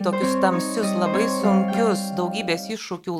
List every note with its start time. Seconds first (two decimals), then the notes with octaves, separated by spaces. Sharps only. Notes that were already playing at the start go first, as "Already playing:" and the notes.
Already playing: G3
0.13 C5
0.22 C4 C#5
0.52 D#4 C#5
0.82 G3 D#5
1.06 C5
1.13 C4 C#5
1.43 G3 F5
1.68 G5
1.73 G3 F5